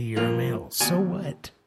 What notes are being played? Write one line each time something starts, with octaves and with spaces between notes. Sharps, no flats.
G2 F3 A#3 F4
D#2 B2 D5 G#5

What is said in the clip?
you're a male. So what?